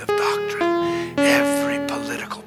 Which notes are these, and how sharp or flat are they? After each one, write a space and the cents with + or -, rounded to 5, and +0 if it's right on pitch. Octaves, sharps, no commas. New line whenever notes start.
G#4 -15
F4 -35
C#4 +40